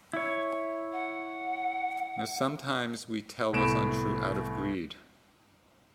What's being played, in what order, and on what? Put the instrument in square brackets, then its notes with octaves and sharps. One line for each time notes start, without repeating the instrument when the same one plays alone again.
[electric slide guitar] E4 C#5
[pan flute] F#5
[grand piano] C2 A2 B3 D7 E7